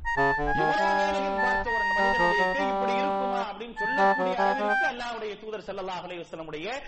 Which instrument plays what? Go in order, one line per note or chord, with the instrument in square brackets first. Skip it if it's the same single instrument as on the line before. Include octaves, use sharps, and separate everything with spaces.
[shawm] A#5
[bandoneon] C#3 [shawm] A5
[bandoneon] D3
[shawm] G#5
[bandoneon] D#3
G3
[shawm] A5
A#5
[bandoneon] G3
F3
F#3
G3
[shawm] A5
[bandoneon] G3
F#3
[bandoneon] G3 [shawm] G#5
[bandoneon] G#3
[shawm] G5